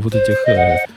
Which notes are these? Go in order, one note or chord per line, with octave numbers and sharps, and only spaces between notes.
C5
D#5
F#5
F#5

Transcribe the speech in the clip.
вот этих э,